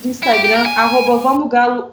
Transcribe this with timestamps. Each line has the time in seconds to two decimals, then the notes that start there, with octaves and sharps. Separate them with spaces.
0.23 E4
0.34 G4
0.44 G4
0.55 A#4
0.66 G#5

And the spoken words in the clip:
do Instagram, arroba Vamogalo,